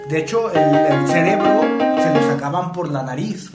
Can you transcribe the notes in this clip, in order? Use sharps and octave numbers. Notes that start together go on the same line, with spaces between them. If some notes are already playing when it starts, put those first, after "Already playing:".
Already playing: G#4
D#4 G4
D#4 G4
C#4 F4
C4 D#4
D#4 G4
F4
C4 D#4
A#3 C#4
C4 D#4
C4 D#4
A#3 C#4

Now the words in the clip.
De hecho, el, el cerebro se lo sacaban por la nariz.